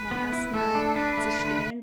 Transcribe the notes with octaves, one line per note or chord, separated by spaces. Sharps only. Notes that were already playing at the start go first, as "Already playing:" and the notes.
Already playing: B4
B3
E4
A3 A4
D4
D4 B4
A3
D3